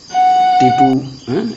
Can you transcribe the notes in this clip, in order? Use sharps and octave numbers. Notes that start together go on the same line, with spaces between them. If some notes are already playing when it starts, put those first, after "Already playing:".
F#5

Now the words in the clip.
टीपू, है?